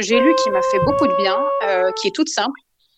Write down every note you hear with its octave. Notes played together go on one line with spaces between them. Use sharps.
C5
C5
C#5
C#5
A4